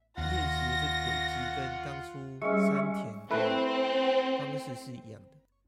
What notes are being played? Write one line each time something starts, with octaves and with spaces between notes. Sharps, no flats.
D#2 F4 F#5 A#6
G3 G#3 C#4 E5 C#6
A3 C4 E4 B4